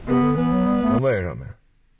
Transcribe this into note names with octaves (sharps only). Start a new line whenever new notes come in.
C3 B3
D3
E3 B3
F#3
G3
A3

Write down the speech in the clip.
那为什么呀？